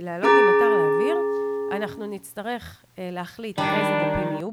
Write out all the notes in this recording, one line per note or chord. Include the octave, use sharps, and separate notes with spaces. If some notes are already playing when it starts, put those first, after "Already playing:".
C#4 G#4 A#5 D6 A6
D#3 G3 D4 B5